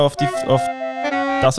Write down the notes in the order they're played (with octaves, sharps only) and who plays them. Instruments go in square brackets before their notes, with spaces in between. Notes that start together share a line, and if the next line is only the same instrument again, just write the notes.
[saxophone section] F#4 [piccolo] F5
[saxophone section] C4 [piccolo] E5
[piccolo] F5
E5
F5
[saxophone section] D4
[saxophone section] C#4 [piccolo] F#5
[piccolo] G5